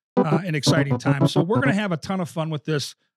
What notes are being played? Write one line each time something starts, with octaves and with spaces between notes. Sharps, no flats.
G3 B3
E3 G3
B2 D3
C#3
B2
C#3
C#3 E3
D3 F#3
B2
C#3